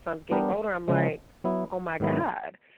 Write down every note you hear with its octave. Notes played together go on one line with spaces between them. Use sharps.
G3 B3 D4 G4 A#4
C#3 F3 G#3
F#3 B3 E4
G#2 D#3 F#3 B3 E4